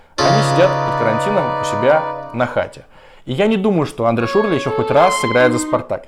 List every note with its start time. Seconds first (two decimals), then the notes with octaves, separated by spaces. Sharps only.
0.18 C#3 D#4 F4 A4 B4 D5
4.21 C#5
4.67 A4
5.00 C6
5.41 D#4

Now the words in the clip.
Они сидят под карантином у себя на хате. И я не думаю, что Андре Шурли еще хоть раз сыграет за Спартак.